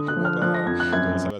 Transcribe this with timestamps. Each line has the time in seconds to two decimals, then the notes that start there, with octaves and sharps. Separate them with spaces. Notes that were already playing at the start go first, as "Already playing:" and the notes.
Already playing: D3 D#6
0.08 F#6
0.16 F3
0.25 F6
0.42 F3 F#6
0.54 A#6
0.67 F2 G#6
0.80 F#6
0.93 F#2 G#6